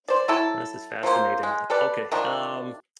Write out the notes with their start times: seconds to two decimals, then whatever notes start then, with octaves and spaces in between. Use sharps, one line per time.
0.08 C5 D5
0.28 F#3 E4 A4
1.03 F3 F#3 A#3 C5
1.43 G#3
1.70 G3 A4 B4 D5
2.12 D#3 F3 A3 D4